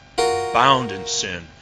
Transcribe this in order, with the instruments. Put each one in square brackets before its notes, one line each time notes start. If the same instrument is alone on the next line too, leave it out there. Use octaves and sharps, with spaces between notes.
[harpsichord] F4 F#4 A#4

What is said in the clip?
We're bound in sin.